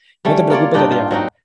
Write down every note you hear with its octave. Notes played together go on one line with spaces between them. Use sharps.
G3 A3 C#4
A#3 F4 C#5 D5
G2 D4 D#4 G5
F4
F#3 C4 D#4 F#4